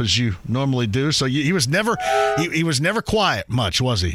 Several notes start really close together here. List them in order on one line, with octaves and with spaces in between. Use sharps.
F#5 E5 G5 G#4